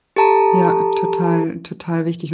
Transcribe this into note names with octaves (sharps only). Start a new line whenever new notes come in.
G4 A4 A5 A#5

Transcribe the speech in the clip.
Ja, total, total wichtig.